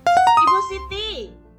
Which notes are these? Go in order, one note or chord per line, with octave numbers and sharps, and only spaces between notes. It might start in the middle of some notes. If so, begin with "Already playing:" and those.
F5
F#5
A#5
D#6
C6